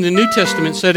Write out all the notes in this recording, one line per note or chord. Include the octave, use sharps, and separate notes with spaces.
E5
G3 A#3 B4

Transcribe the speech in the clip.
the New Testament said